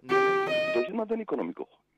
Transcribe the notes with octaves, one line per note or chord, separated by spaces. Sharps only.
G4
D#5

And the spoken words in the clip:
Ναι, ναι. Το ζήτημα δεν είναι οικονομικό.